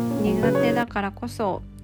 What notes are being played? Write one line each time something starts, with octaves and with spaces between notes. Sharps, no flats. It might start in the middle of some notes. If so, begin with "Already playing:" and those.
Already playing: A#2 F3 A#3
C#4
F#3
C#3 B4
D#4 C#5